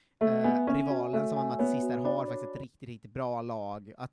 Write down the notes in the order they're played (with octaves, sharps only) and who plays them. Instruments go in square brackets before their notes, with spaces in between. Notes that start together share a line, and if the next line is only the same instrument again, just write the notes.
[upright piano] A3 [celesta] E5
[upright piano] B3 [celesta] G#5
[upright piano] C#4 [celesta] C#5
[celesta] F#4
[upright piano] A3 [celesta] E5
[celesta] G#5
[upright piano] B3 [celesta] C#5
[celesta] F#4
[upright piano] D4 [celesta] B5
[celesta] C#5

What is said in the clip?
Uh, rivalen som man möter sist där har faktiskt ett riktigt, riktigt bra lag, att